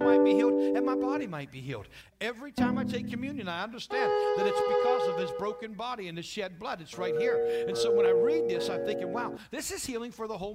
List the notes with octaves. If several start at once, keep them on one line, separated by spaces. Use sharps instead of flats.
D4 G4 B4
F1 G#2 B3
G#4 B4
A#2
F#5
A#2
C#3